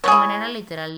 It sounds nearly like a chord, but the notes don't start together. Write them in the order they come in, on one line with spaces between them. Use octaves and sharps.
C#5 G#4 E4